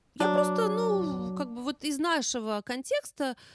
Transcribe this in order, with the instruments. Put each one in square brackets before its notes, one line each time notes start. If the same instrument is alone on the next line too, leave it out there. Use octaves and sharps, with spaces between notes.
[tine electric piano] F#3 [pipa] D4